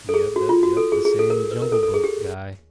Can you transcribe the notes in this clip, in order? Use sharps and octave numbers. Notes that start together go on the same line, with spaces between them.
A4
G#4
F#4
F4
F#4
A4
G#4
G#4
A4
A#4
B4
A#4
A4
A4
G#4
G4